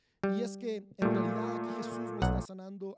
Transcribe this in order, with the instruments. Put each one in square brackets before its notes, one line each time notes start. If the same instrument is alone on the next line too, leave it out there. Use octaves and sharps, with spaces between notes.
[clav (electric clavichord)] G3
[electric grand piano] A#2 A3 [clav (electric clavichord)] G3
[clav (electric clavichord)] B1 F#5